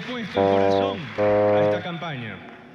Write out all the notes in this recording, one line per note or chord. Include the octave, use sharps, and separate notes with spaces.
G2
G#2